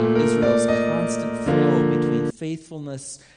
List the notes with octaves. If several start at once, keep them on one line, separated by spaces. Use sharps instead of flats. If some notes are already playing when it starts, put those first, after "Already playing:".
Already playing: A#2 A3
A#4
D5
D#5
D3 F3 A#3